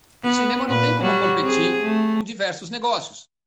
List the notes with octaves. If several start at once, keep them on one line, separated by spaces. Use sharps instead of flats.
B3
A#2 B4
F#3 G3 F#4
C4 G#4
A3